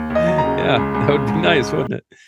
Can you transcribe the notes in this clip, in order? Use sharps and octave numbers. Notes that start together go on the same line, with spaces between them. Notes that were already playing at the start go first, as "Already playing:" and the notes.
Already playing: D#2
D#2
D#5
F#3
A#5
C#3
C#3
C#2
C#2
C#3
G#2
G#3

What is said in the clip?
yeah, that would be nice, wouldn't it?